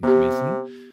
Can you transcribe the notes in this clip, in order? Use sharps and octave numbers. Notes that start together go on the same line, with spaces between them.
C3 B3 G4